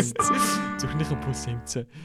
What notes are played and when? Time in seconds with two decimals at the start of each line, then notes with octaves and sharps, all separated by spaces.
0.19 G3 D4 D6
0.79 D2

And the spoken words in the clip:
Зүрхнийхэн пульс хэмцээ.